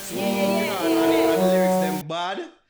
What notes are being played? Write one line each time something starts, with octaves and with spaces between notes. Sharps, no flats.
A#2 G3
E4 F#4 A4 A#4
F#3